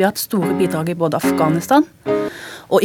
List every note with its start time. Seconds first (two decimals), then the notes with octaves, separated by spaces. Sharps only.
0.42 F#2 F#3 C#4 G#4
1.23 F#2 F#3 C#4 G#4
2.06 C#3 G#3 D#4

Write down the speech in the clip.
vi har hatt store bidrag i både Afghanistan og